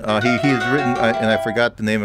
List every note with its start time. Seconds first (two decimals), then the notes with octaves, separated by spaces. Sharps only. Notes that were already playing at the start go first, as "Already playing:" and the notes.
0.08 F#4
0.21 F#5
0.25 F#4 D#5 F5
0.38 E5
0.43 F#4
0.49 D#5 F5
0.60 C#5 E5 F#5
0.78 F#4 F5 G5
0.95 G4
1.14 E4
1.30 E4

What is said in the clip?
Uh, he he has written, uh, and I forgot the name.